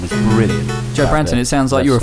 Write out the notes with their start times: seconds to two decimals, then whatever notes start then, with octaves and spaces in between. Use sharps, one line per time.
0.11 C#2 B2 G#3 G#4 B4
0.31 F#4 A4
0.49 G#4 B4
0.69 F#4 A4
0.98 E4 G#4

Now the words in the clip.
was brilliant. Joe about Branton, it sounds like you're Revstar.